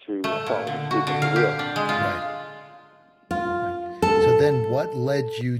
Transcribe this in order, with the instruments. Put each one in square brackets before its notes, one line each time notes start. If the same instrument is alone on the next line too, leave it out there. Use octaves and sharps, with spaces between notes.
[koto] A3
A#2
D3
F#4
D3
F5
G4
D4
G#3
F4
[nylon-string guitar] F4
A4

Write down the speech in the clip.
to uh, falling asleep at the wheel. Right. Right. So then what led you